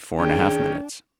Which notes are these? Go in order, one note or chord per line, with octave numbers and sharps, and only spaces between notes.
D#3 C#4 D4 G#4 G5